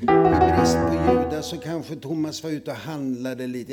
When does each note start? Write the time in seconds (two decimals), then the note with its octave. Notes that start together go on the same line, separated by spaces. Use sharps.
0.08 E3 G4
0.25 F#4
0.32 E2
0.41 F#4
0.57 E2 B3
0.82 E2
1.07 B3